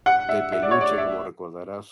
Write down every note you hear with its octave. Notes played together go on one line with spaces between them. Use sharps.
F#5
E5
E5
D5
C#5
D5
E5